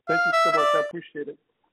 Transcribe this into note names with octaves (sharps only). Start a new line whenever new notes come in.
F5
E5
E5
D5